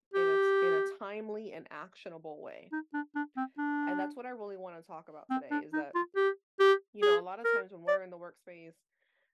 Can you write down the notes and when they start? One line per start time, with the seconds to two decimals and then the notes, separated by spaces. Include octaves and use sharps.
0.14 G4
2.72 D#4
2.94 D4
3.15 D4
3.37 C4
3.58 D4
5.30 C4
5.51 D4
5.73 D#4
5.95 F4
6.16 G4
6.60 G4
7.02 G#4
7.44 A#4
7.88 D5